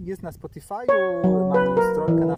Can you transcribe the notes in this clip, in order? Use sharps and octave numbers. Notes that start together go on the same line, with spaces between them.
C#5
F#3
B4
A#4
E3